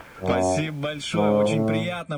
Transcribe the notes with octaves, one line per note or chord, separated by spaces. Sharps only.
F#2
G#2
A2